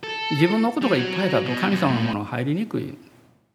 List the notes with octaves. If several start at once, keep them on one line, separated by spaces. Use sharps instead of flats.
A4
G3
F#3
B2
F#2
A2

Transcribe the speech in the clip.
自分のことがいっぱいだと神様のものは入りにくい。